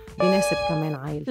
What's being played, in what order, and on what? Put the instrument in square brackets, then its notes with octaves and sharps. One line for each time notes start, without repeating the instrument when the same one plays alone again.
[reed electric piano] D5 [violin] G#5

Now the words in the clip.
بيناسب كمان عائلتي.